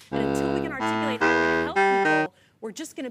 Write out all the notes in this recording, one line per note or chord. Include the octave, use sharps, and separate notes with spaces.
C#2
A2
E2
G3
D#3